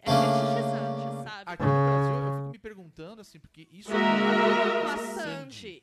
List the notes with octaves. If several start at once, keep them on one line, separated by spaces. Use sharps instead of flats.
C#3 A3 A#3 C#4 D4
C#3
G#3 A#3 F#4 A#4 E5 A#5